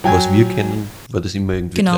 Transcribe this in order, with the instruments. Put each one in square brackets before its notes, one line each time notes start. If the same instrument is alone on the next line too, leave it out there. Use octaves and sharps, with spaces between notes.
[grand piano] F#3 G5 G#5 G#6